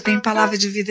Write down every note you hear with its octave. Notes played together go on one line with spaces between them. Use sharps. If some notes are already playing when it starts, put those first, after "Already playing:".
B3
E4 B4